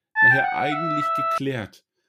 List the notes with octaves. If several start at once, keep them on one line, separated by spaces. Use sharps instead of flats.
A5
G5
F#5
E5
E5